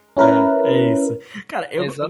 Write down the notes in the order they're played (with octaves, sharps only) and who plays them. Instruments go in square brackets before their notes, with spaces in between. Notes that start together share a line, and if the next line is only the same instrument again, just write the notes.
[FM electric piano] C#4 E4 A#4 B4